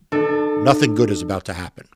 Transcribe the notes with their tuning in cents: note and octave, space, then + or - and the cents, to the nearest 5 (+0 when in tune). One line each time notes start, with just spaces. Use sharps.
D4 +40 A4 +0